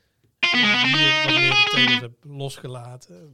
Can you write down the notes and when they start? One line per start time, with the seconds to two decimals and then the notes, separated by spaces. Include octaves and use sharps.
0.44 F4
0.55 B3
0.64 G#3
0.74 B3
0.85 C4
0.94 D#4
1.29 D#4
1.37 F4
1.52 G#4
1.67 G#4
1.76 B3
1.88 B3